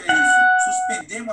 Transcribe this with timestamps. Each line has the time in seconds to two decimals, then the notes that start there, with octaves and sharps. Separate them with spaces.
0.09 F#5